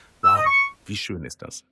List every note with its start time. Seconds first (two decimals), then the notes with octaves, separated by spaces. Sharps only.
0.24 E6
0.35 D#5
0.46 C#6